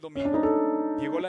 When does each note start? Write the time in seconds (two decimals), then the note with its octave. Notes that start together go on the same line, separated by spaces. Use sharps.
0.15 C#4
0.25 D4
0.34 D#4
0.43 A4